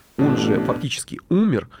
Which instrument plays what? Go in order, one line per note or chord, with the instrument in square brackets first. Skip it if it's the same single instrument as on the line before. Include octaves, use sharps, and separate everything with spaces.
[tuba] A1 [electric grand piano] B2 D4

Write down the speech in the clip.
он же фактически умер.